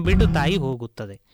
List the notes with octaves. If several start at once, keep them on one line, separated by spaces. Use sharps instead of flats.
F2
F#3
E3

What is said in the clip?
ಬಿಟ್ಟು ತಾಯಿ ಹೋಗುತ್ತದೆ.